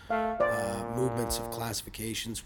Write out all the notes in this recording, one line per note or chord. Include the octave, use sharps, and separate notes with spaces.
A3 F5
A#2 C5 D5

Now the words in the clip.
uh, movements of classifications.